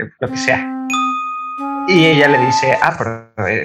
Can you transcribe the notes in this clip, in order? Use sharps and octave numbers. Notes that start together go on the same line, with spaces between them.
C4
D#6 D#7
C#4
A5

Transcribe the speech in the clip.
lo que sea. Y ella le dice, ah, pero